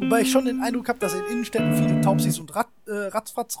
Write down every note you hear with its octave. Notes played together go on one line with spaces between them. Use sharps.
C4
G#4
D3 D#3 A#3 B4 E5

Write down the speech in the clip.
Wobei ich schon den Eindruck habe, dass in Innenstädten viele Taubsis und Rat, äh, Ratzfatz